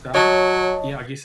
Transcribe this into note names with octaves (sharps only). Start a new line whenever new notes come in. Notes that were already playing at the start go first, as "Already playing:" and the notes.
F#3 C#5 D#5 A5